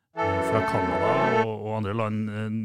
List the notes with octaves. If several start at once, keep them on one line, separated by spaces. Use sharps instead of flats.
E3 A4
F#2
A3
F#2
E3
F#2
A3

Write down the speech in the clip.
fra Canada og, og andre land eh,